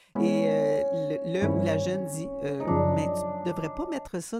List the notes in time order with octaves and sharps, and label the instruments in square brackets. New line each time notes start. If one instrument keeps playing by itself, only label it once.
[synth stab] G#3 B3 E4 [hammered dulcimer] C#4
[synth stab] G2 D#3 G3 C4 E4 [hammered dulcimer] C#4
[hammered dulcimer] D#4
[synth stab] F#2 C#3 F3 [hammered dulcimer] D4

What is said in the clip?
Et euh, le, le ou la jeune dit, euh, mais tu devrais pas mettre ça